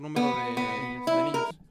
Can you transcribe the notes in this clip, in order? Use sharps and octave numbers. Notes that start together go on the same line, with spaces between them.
B3
B3
E4
A#4